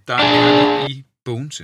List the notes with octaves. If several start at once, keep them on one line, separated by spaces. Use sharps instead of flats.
D4 G#4